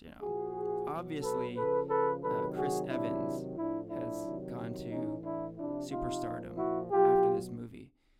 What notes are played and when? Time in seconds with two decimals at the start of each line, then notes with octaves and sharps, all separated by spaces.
0.22 A#2 F3 F#4 G#4
0.89 B2 F#3
1.22 A4 B4
1.56 C#3 F3 A4 B4
1.90 A4 B4
2.23 C3 D#3 F#3 A4 B4
2.57 F#4 G#4
2.90 C3 D#3 F#3 D4 E4
3.56 A2 F3 D4 E4
3.90 D4 E4
4.24 C3 D#3 F#3
4.91 A2 E3 C#4 D#4
5.24 D4 E4
5.57 C3 F3 D4 E4
5.91 D#4 F4
6.25 A#2 F3
6.57 E4 F#4
6.91 B2 F#3 F4 G4